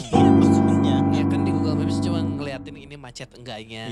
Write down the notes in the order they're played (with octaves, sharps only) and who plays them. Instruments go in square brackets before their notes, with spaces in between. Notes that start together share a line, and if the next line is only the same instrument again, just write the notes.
[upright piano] G1 F#2 A2 F#4 G5